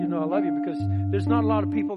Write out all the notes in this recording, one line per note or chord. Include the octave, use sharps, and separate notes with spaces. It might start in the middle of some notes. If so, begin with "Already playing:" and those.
Already playing: F3 D4 F5
D4 F5
G2
D4
D4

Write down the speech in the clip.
you to know I love you because there's not a lot of people